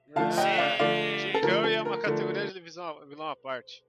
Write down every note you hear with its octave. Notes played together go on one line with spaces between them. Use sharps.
D3 F3 A3 F5 A5
D#5 G5
D5 F5
D3 F3 A3 D5 F5
A4
D3 F3 A3 A#4
A4
A#4
D3 F3 A3